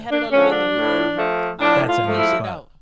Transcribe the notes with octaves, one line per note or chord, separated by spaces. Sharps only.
D4
D3 F3 C#4
D4
A2
F3 A3
A2 D4
F4
F3 A3
E4